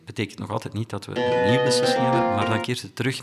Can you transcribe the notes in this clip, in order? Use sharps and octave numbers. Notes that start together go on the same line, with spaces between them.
B2
B4
D#5
B3
C4
A#3
F4
A#4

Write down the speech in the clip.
Betekent nog altijd niet dat we een nieuwe beslissing hebben, maar dan keert het terug